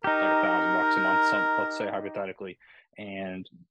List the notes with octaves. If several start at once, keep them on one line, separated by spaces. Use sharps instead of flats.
D#4 G4 A#4